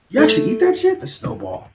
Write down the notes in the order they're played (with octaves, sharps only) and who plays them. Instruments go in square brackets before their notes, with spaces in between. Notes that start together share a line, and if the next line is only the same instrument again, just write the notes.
[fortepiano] A3